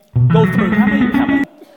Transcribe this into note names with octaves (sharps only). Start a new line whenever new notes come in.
B2
E3
F#3
A3
G#3
G#3
B3
C#4
C#4